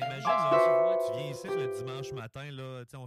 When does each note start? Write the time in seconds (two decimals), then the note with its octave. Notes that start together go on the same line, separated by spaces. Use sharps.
0.01 F5
0.25 E5 F5 G#5 C6 D6
0.51 F4 F#4 B4 C5 E5
1.48 G4